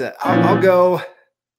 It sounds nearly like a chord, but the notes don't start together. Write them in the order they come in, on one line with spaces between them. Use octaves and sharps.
C#4 A#2 F3 E3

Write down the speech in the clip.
uh, I'll, I'll go.